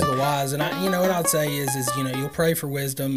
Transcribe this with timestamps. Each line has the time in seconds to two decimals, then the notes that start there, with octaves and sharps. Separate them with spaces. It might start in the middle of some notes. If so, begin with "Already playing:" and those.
0.02 D5
0.23 F5
0.61 F3
0.72 C#4
0.86 G4
1.04 G#3
1.24 C#5
1.47 B4
1.68 G#5
1.87 D5
2.14 G#4